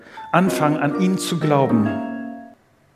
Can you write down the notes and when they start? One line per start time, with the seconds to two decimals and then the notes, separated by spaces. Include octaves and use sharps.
0.17 A5
0.47 C4 C#4 F4 F#4 B4 D#5
0.91 D4 F4 A#4 D6
1.41 D#3 G3 A4 A#4 E6 A#6
1.69 G#3 A#3 C#4 D#4 G4
1.85 A#3 C#4 E5 F5 G#6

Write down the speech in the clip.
anfangen an ihn zu glauben.